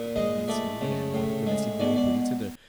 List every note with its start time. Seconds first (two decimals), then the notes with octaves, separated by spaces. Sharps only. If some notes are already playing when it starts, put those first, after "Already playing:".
Already playing: A#2
0.16 G#3 D#5
0.48 A3 D5
0.81 C#3
1.14 A2
1.47 G#3
1.80 B2 D5
1.96 D5